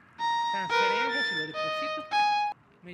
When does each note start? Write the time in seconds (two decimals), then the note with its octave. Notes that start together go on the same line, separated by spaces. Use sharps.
0.20 A#5
0.70 A#4 B4
1.09 A6
1.55 D#5
2.11 G#5